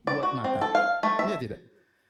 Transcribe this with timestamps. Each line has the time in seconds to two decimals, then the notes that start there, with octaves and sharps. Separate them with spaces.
0.07 D5
0.23 F#4
0.44 C4
0.61 A4
0.75 F5
1.03 A3
1.19 E5